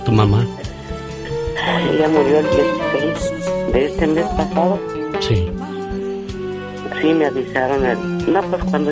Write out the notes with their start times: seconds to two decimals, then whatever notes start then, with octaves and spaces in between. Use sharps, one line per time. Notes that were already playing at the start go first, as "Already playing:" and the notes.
Already playing: G4
0.13 F#3
0.20 G3
0.28 F#3
0.90 F3 A4
1.09 E3
1.28 D3 A#4
1.47 D#3
1.66 F3 B4
1.86 D3
2.00 D#3
2.05 E3
2.16 F#3
2.25 F3
2.44 F#3 C5
2.82 D#3 D5
3.15 E3
3.21 F3 C#5
3.47 F#3
3.73 G3
3.99 G3
4.18 G#3
4.31 G#3
4.37 G3
4.51 F3
4.55 F#3
4.75 E3 A4
4.95 D#3
5.14 G3
5.33 G3
5.47 F3
5.52 F#3 G4
5.91 G3
6.30 F#4
7.79 G3
7.84 F#3 F4
8.03 F3
8.22 E3
8.42 F3
8.61 F#3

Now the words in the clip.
tu mamá? Ella murió el 16 de este mes pasado. Sí. Sí, me avisaron. El... No, pues cuando